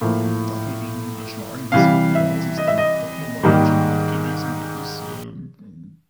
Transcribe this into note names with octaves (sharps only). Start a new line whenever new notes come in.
A2 F3 A#3
C3 E3 G3 F5
E5
D#5
E5
D#5
G#2 D#3 G3 A#3